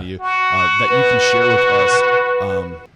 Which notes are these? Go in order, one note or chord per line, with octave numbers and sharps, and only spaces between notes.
F#4
B4